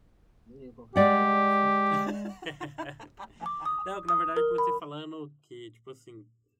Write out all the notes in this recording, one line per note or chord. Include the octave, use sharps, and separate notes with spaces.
G#3 G4 D5 F#5
D6
D#6
D#6
A#4
B5